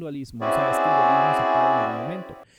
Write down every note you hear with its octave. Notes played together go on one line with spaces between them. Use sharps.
C4 C#4 E4 F#4 G#4 D5